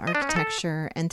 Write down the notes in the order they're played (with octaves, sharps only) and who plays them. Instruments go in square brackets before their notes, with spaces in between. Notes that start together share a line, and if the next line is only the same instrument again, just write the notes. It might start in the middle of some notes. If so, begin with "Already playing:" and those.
[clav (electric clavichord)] D#5
D4
C#4
D#4
A4